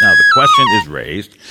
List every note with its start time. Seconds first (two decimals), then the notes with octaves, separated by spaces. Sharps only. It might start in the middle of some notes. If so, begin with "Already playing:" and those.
Already playing: G#6
0.32 E6
0.42 D#6
0.54 C#6
0.67 A#5